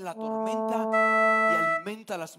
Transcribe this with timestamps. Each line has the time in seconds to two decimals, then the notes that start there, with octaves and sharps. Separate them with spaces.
0.16 A3
0.93 E5